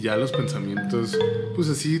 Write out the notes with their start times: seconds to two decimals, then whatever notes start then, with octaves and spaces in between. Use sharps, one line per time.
0.12 C5
0.34 D3 B4
0.77 G3
1.13 A4
1.21 A2 A#4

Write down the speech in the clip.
ya los pensamientos, pues así